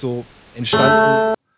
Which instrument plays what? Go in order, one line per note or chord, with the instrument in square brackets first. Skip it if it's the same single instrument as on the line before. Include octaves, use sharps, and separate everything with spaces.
[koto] A3